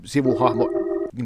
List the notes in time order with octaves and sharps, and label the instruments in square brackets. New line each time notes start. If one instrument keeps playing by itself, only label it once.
[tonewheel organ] E4 F4 G4 D#5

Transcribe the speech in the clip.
sivuhahmo, niin